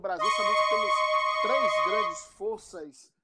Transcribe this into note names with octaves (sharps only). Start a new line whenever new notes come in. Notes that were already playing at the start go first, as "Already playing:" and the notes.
D#5 C6 C#6